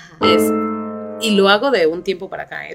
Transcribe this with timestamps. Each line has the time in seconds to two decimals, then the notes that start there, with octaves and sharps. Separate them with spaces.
0.21 G#2 A3 E6 C7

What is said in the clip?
es y lo hago de un tiempo para acá, ¿eh?